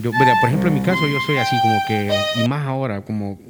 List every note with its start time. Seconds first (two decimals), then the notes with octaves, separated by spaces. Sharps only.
0.15 A5
0.51 C2
0.91 C6
1.40 G5
2.09 D#5